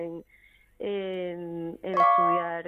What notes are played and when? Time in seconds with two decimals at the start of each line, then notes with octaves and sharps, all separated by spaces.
1.94 D5
1.97 C#6
2.00 F5
2.03 D6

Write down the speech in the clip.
en, en, estudiar